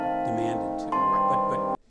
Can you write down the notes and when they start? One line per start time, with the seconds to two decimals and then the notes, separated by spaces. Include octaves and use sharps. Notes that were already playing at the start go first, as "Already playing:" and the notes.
Already playing: D#3 A3 C4 D#4 F5 A5
0.92 G2 D#3 G3 C4 A5 C6